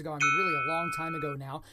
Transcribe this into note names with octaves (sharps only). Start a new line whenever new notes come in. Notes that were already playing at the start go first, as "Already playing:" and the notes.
E6 F#6 C#7 D#7 G7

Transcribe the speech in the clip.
ago. I mean, really a long time ago now.